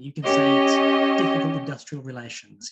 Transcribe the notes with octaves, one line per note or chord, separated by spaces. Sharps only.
C#4 G4 C#5 D#5